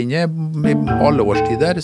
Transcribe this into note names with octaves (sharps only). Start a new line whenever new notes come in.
A3 A#3 D4
D#2 A2 A#3 G4 F#5
D#4 A4 G5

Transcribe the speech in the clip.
inne. På alle årstider